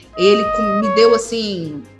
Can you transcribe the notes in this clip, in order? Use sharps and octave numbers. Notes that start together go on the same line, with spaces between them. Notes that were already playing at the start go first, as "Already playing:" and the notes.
D#5
C#5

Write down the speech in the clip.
Ele me deu assim.